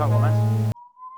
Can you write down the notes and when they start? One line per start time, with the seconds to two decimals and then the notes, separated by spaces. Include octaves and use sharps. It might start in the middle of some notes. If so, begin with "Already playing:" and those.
Already playing: A2
0.09 G#3